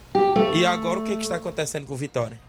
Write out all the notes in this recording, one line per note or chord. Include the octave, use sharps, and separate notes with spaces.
G4
A3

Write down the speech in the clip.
E agora o que, que está acontecendo com o Vitória?